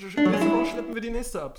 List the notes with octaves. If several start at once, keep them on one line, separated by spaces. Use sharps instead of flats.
D4
F#3
G#3
E4